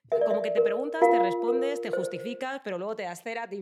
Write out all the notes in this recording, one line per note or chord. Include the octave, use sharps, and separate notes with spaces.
A#4 E5
D5
E5
A#4
F4 A#4 F5
A#4
C5